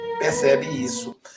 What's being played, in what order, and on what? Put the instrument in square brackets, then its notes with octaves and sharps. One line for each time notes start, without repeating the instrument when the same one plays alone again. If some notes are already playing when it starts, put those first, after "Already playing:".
Already playing: [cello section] A#4
D#3 G#3 B3 B4
A#2 A#3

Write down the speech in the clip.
percebe isso.